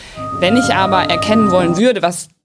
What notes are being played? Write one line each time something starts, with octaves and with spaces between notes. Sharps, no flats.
G#1 D#5
G2 D3
G#1 F5
G2 D3
G#1 D#5
G2 D3
G#1 D#5
G2 D3
C2
C3 D#3 G3 B3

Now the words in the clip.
Wenn ich aber erkennen wollen würde, was